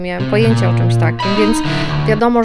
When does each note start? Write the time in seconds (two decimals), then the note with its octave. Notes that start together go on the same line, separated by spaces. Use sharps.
0.20 C3
0.42 A#2
1.20 D#5 B5
1.37 D#4
1.65 D3 E4
1.88 D2